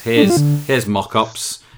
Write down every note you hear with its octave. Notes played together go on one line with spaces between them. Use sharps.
D4
G3
F4
D3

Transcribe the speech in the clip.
Here's here's mock-ups.